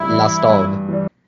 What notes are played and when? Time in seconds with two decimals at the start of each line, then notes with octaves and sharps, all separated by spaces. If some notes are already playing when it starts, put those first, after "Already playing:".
Already playing: G2 E4
0.09 E3 G3
0.49 G2
0.88 E3 G3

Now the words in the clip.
lasta av